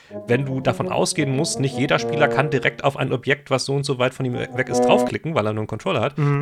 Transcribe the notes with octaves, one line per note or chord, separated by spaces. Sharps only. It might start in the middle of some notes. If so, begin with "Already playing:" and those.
G#2 G#3
G2 G3
F2 F3
F#2 F#3
F#2 F#3
G#2 G#3
A2 A3
A#2 A#3
B2 B3
A#2 A#3
C3 C4
B2 B3
B2 B3